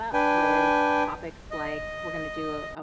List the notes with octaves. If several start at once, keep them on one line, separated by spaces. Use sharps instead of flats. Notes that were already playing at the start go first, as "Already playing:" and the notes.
D4 B4 G5 G#5
D#5